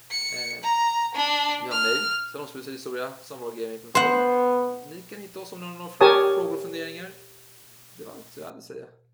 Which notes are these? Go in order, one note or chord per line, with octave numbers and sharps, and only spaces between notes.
C#7
A#5
D4
F6
B3 C5 F#5
G4 A#4 C#5 G#5 A5 D#6